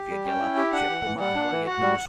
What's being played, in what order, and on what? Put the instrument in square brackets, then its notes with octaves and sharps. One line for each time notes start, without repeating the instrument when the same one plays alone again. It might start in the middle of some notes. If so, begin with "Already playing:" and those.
Already playing: [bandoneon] G4
G3
[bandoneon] C#4 [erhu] G5
[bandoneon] E4
G4
[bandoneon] D4 [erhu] F#5
[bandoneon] E3
E3
[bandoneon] G3 [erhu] F#5
[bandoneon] D4
E3
[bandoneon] F#4 [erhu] F#5
[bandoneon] G3